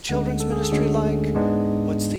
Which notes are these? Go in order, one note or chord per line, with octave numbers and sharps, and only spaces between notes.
D2 D3 G#3 C#4 F#5
A4
G#4
A4
D2 D3 G#3 C#4
G#2 G#3 B3 D4